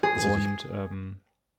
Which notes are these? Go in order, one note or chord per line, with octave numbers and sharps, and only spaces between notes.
G#4